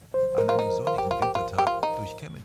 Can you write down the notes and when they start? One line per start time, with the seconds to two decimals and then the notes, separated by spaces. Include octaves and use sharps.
0.14 C5
0.38 D#4 A#4
0.49 F4
0.59 D#4
0.87 F4
0.98 G4
1.11 F4
1.22 G4
1.35 F4
1.58 G4
1.67 F4
1.83 D#4